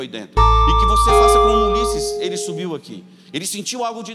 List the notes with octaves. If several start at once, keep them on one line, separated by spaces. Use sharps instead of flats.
A1 A4 A#5 D6
G#4 F5 G5